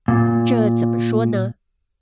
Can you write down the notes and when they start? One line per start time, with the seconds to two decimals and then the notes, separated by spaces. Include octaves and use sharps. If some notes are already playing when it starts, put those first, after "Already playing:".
0.08 A#2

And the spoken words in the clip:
这怎么说呢？